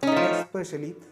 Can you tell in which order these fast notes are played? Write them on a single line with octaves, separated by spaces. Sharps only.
C#4 D#4 A3 F3